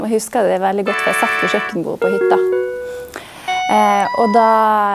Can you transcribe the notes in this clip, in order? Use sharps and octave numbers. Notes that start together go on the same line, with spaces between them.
E4 F#4 A4 D5
A#4
F#4
B4
F#5
B5